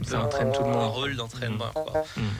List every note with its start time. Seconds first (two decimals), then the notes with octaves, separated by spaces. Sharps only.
0.23 D3
0.33 C#3
0.42 C3
0.52 C#3
1.76 D#3
1.94 D#3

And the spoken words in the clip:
peu un, entraîne tout le un monde. rôle d'entraînement quoi. Mhm.